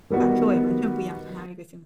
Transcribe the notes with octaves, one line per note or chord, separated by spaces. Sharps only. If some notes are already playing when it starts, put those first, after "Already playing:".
D#3 G3 B3 F#4